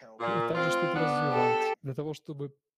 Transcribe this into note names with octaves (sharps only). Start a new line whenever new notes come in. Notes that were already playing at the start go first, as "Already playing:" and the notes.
A#2
C4 F4
B3 D4
G4 A4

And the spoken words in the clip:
и а также что-то развивать, для того, чтобы